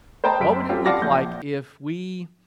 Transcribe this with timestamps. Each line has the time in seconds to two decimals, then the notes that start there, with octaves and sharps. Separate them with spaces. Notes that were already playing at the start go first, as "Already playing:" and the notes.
0.24 C5 D#5 G5 A5 A#5
0.40 F#2 B6 D7
0.69 C4 C#4 F4 G4 A4
0.86 D5 F5 F#5 A5 D6 A#6
1.02 A#1 G6